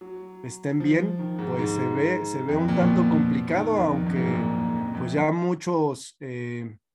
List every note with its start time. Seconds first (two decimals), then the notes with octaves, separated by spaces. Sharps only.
0.01 F#3
0.80 F3
1.19 D#3
1.39 G#2
1.59 G#2
2.48 F2
2.68 A#2
2.77 B2
3.56 D#3
3.76 F2
3.96 F2
4.06 F#2
4.16 G#2
4.26 A#2
4.35 G#2
4.75 F2
4.95 F#2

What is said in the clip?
estén bien, pues se ve, se ve un tanto complicado, aunque pues ya muchos, eh,